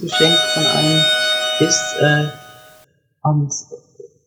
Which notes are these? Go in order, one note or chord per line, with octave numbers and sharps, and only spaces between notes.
D#5 F#5